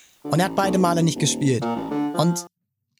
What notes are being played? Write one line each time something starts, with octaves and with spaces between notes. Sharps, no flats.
D3
A1
B1
G1
D#1
A#2
A1
D3
F3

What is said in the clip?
Und er hat beide Male nicht gespielt. Und